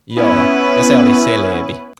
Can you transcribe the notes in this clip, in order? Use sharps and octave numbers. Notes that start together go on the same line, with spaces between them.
B3 C#4 E4 B4